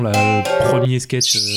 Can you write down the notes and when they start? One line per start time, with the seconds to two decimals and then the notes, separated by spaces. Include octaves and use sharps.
0.14 C4
0.45 F3 G4 C#5 D5
0.63 F#4 D6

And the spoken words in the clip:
La- le premier sketch, euh,